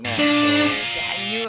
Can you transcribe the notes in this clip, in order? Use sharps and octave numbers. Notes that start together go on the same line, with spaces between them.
G#2
A#2 D4
G#2
G#2
A#2